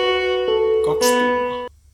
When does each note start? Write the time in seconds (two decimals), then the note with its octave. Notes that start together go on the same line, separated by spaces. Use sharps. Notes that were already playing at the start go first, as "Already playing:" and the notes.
Already playing: F#4 B4
0.48 A4
1.01 B3 B4